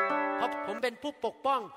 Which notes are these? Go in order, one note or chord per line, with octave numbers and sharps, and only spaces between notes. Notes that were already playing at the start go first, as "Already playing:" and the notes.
Already playing: G3 C#5 E5
D4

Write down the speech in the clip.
เพราะผมเป็นผู้ปกป้อง